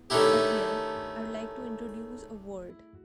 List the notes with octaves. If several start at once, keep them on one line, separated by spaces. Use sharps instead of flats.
D#3 A3 C#4 D4 E4 G4